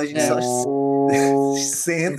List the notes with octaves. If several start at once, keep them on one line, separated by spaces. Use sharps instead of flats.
B2
C#3